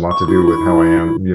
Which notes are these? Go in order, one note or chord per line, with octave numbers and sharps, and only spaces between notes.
C#6
E4
E4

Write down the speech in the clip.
lot to do with how I am, you